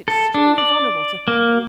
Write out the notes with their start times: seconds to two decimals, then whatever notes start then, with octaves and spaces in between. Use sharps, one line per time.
0.08 A4
0.34 D4
0.58 D5
1.28 A#3